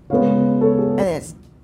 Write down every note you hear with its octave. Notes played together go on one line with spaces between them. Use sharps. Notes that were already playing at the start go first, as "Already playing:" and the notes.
C#3 G#3 B3 C#5 F5
A4 C#5
G#4